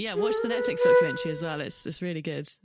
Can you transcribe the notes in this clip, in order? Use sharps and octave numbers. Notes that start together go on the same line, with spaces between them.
G#4
A4
A#4
B4
B4